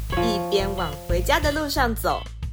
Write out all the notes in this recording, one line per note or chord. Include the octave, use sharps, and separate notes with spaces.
F3 C#5